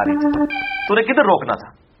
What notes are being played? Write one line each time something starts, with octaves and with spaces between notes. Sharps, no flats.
D4
G5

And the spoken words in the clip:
آ رہی تھی۔ تو نے کدھر روکنا تھا؟